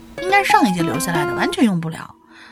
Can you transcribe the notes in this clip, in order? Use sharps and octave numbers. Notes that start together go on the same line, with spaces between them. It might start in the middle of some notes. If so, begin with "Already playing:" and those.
C#5
C5
G#5
E4
C4
F4